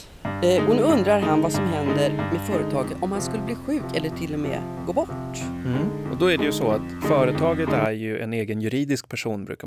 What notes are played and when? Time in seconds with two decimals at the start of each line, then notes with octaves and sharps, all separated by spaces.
0.25 G2
0.57 D3 G#3 D#4
0.90 G2
1.22 D3 G#3 D#4
1.54 G2
1.86 D3 G#3 D#4
2.19 G2
2.51 D3 G#3 D#4
2.83 F2
3.15 C3 F3
3.47 F2
3.79 C3 F3
4.12 F2
4.44 C3 F3
4.77 F2
5.09 C3 F3
5.41 F2
5.74 D3 G#3 D#4
6.05 F2
6.38 D3 G#3 D#4
6.70 F2
7.02 D3 G#3 D#4
7.35 F2
7.67 D3 G#3 D#4